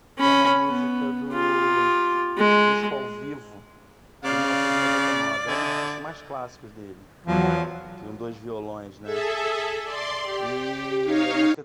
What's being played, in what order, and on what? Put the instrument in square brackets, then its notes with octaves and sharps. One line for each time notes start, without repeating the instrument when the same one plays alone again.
[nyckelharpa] C#4 B5
B3
F4 G4
G#3
[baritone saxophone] C#3 [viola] D5 [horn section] F5
[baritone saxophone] D3 [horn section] D#5 E5 G#5
[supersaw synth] E2 F#3 [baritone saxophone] F3
[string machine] G#4 A4 E5
D5 C6
G4
D#4 C#5 F5